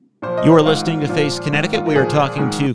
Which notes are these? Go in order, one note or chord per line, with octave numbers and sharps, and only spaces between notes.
A#2 F3 C5
D#5
C5
G#2 D#3 F4
A#2 F3
G#2 D#3
F4
A#4
A#2 F3 G#4
G#2 D#3 G#4